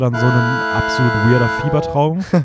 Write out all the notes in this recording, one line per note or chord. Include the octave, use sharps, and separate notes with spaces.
A3 E4 F5 F#6
E3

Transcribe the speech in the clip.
dann so ein absolut weirder Fiebertraum,